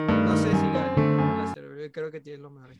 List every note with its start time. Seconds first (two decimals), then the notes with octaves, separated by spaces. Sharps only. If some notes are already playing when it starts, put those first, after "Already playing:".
Already playing: D#3
0.09 G2 A3
0.31 D#3
0.53 F#2 G3
0.75 C4
0.97 D3 A3
1.18 F#2